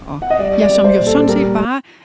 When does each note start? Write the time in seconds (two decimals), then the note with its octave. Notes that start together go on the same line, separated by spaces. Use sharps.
0.22 F#5
0.30 D#5
0.39 G3 D5
0.61 D5
0.70 G3
0.84 C5
0.99 A#2
1.07 A4
1.24 A4
1.28 G3 A#4